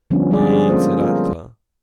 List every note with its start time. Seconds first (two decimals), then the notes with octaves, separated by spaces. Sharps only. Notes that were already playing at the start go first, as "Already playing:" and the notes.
0.10 D3 F3 G3 B3 C#4 D4
0.31 F3 G3 G#3 F4 G#4 D5
0.52 G#4
0.69 A#3 C4 C#4 F4 A4 C5
1.01 F4 A#4